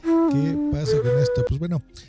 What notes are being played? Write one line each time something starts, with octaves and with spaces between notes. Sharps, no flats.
E4
C#4
D4
A4
B4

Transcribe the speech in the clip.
¿qué pasa con esto? Pues bueno,